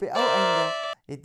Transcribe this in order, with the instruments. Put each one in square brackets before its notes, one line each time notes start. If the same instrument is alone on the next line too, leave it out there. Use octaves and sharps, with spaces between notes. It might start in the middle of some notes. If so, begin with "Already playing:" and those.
[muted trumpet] A#4 [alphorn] C5 [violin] D5 E5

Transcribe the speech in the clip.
die ou einde het